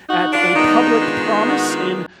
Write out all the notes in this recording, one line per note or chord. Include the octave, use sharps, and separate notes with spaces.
D#4 F#4
D4 F4
D#3 G#3 B3 D#4
D4 F4
D#4 F#4
D4 F4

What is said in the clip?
at a public promise in